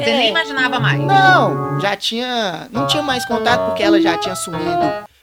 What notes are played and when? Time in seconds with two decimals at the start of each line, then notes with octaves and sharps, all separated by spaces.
0.24 A4
0.58 C#4
0.79 C#3
0.92 D4
1.11 C#4
1.27 F#4
1.48 G#4
1.64 D3
2.75 C#3
2.90 G4
3.09 G5
3.30 A3
3.48 F#2
3.82 E4
4.05 G#4
4.25 E5
4.53 D#3
4.66 F4
4.81 G#3